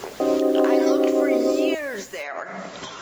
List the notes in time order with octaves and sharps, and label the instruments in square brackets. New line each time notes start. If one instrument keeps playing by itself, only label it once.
[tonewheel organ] C#4 D#4 F#4 G4 C5 D#5